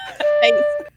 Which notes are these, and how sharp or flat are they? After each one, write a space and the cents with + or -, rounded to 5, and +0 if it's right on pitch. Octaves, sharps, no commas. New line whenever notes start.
D5 +15